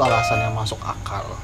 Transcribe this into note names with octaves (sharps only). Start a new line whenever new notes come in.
C5 D#5 F5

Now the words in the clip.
alasan yang masuk akal.